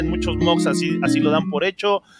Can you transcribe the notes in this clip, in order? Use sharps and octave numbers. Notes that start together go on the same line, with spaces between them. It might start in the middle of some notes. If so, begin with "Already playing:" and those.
Already playing: C2 D#4 F4
A3
G2
F3 D#4 F4
G#3
F3
A3
B2 C#4 D#4
G3 C#4
F#3